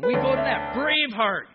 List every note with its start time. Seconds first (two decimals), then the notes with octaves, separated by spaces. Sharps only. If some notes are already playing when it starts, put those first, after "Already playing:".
0.03 B4
0.13 D2 D3 C#5
0.37 E5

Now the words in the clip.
we go to that. Braveheart,